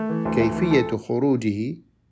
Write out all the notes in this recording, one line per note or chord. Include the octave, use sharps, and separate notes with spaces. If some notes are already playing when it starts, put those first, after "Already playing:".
Already playing: A3
E3
D2
D2
E3
A4